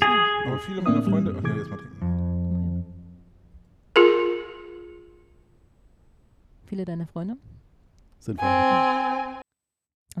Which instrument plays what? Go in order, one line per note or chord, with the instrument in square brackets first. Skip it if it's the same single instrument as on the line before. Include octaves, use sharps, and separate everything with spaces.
[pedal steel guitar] G#4
[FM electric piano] A2 A#3 C4 D4 E5 D#6
A2 G3
F#2
C3 E3 G#4 D6 G#6
[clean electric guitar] F2
[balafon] F4 G#4 A#4
[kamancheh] C4 G#5